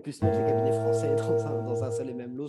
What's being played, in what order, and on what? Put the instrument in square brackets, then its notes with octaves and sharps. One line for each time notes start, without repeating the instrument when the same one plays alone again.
[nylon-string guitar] A2 [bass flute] A#4